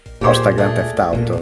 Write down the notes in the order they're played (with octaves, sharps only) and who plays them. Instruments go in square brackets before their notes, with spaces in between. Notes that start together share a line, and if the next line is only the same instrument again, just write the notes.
[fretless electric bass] A#2 [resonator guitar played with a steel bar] G4 G#4 C5
[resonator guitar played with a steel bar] A3 D4 G#4
[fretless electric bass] A#2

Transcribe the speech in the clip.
risposta a Grand Theft Auto,